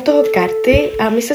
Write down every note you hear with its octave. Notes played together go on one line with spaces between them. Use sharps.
A4